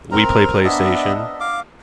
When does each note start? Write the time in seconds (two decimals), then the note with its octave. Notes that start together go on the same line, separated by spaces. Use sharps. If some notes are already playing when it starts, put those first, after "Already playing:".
0.12 C4 A#4 A#5
0.64 B3 D4 D#5 E5
1.40 F5 D6